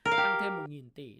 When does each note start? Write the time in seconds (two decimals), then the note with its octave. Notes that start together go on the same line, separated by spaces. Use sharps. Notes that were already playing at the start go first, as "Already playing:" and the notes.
0.05 A#4
0.11 F5
0.18 G4